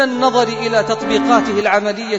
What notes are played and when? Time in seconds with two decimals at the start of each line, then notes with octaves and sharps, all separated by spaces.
0.16 D3 A4
1.01 G2 A#3 C4 C#4 D5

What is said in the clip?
النظر إلى تطبيقاته العملية